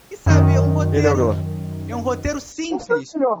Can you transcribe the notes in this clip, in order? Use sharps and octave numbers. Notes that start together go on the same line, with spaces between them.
F#2 D#3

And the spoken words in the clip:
E sabe, é um Melhorou. É um roteiro simples.